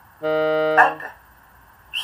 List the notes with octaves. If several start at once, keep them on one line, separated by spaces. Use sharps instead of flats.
D#3